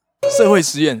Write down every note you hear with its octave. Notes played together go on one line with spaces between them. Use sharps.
C#5